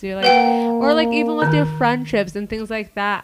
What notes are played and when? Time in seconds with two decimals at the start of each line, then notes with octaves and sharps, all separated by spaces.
0.23 A#3 B4 F#5 G5
1.42 D#3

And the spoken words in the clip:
You're like, or like even with your friendships and things like that.